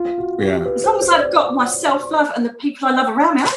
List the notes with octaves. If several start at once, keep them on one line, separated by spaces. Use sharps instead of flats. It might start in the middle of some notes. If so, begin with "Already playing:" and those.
Already playing: F4
F#4
G4
B4
C5
C5
C#5
D5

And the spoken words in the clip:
Yeah. as long as i've got my self-love and the people i love around me i